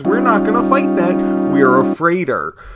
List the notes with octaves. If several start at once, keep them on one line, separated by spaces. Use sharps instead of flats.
G3 C#4 D#4 F4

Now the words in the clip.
We're not going to fight that. We're a freighter.